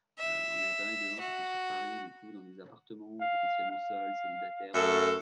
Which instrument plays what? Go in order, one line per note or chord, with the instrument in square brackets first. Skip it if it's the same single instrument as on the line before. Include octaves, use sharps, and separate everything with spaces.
[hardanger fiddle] E5
F#4
[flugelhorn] F5
F5
[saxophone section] F#2 A3 A4